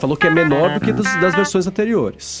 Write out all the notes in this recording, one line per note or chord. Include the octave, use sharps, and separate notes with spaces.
G#4
F4
D#3
D3
B1
C4
D4